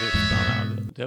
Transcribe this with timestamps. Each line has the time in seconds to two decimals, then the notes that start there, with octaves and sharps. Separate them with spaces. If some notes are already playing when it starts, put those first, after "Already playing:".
Already playing: B3 F#4 C#5 E5
0.14 E2 G#2
0.31 F#2 A2
0.47 G#2 B2